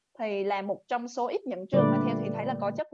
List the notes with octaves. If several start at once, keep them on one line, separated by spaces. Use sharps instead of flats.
A#2 D3 G3 A3 B4 D5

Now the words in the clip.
Thì là một trong số ít những trường mà theo thì thấy là có chất